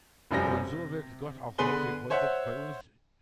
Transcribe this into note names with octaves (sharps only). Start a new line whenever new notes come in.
F1 F#2 F3 G3 A#6
C3
D3 B3 G#4 B4 C6 G7
C5 C#5 E5 F#5